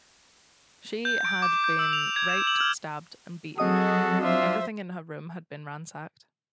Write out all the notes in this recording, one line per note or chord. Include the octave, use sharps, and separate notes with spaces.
G6
D7
D6
G6
E6
F7
G#6
E7
F#7
F6
F#3 C4 F#4 G#4 A4 D#5 D#6
D4 F4 C5 E5